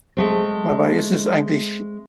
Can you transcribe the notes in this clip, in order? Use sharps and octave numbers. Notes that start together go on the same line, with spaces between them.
G#3 A3 C4